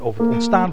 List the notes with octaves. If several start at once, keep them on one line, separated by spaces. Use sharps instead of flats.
A#3